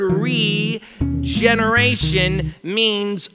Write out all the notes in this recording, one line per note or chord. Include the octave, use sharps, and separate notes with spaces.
D#3 F3
D#2 B2 C#4
A1 G#3 A#3
G#2
C2 D#3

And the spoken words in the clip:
regeneration means